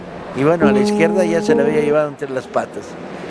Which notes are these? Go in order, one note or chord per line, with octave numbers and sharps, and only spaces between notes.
G#3
A#3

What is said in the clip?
Y bueno, a la izquierda ya se la había llevado entre las patas.